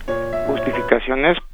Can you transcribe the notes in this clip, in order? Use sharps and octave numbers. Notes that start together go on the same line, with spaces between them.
A#2 C#5
E5
A#2
C#5
B4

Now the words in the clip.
justificaciones